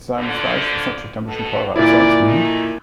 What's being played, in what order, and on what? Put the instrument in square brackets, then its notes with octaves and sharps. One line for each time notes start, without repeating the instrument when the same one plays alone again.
[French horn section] F2 D3
B2 A4
[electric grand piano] A#2 E4 [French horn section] D5
[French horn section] A3 D#4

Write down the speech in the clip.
seinem Fleisch. Das ist natürlich dann ein bisschen teurer als sonst. Mhm.